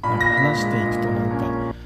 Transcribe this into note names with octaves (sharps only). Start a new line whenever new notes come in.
A#2 B5
A#6
A#2
B6
G#3
A#2
A#3
C#4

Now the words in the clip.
なんか話していくとなんか